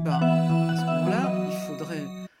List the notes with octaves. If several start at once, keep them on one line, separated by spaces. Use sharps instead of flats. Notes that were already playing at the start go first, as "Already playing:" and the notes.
Already playing: E3
F#5
B3 E5
E3 E5
F#5
B3
E5
F#3
D#5